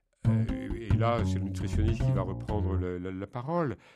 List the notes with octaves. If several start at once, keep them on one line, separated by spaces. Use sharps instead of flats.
A2
C4
F4
A2
F#2
F#2
F1
A2
C3
A#1
F2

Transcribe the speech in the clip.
Euh, et là, c'est le nutritionniste qui va reprendre la parole.